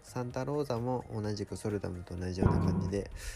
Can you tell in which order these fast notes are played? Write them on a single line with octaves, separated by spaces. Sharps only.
G3 F#2 E3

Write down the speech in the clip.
サンタローザも同じくソルダムと同じような感じで